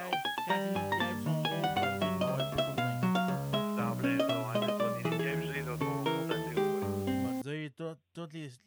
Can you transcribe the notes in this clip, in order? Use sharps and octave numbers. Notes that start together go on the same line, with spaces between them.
G5
G#5
A5
G3 A#5
G2 G#5
A#5
A#3 A5
D#3
G#5
G3
F#5
G2 F#5
F5
F#3 E5
D#5
C#2
E5
C#2
E5
B2 F5
F#3
F5
C#2
G#3 E5
B1
C#4
D#5
B2 E5
G#3 D#5
E5
D#5
B1 D5
E3 G#4
A4
G#4
D#2
D#2
C#3 A4
E3 A#4
D#2 A4
G#3 G4
G2
C4